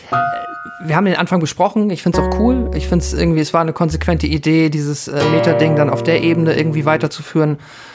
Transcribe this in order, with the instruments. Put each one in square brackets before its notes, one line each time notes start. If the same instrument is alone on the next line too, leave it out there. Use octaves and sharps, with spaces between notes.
[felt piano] F5 D#6 F6 F#6
[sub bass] C#2 [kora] F#3
[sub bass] D#2
[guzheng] A#2 G3